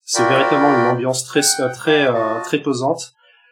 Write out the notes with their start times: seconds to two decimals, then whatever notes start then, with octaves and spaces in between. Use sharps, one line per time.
0.15 F4 F#4 A#4 D5 G5 B5
1.35 F#5 G5
1.86 E4 F5 G5 B5 D6 G6
2.14 F4 F#4 D#5 A5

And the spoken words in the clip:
C'est véritablement une ambiance très, très, très pesante.